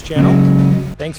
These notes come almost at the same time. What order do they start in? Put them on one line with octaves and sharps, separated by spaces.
C#3 A#3 F#3 G#3